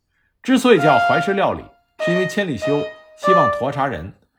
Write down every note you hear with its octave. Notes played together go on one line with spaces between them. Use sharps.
F5
D#5
D#5
D5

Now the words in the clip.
之所以叫怀石料理，是因为千里修希望沱茶人